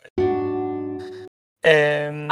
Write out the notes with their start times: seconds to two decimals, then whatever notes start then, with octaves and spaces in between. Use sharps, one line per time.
0.18 G#2 D4 F#4 F#5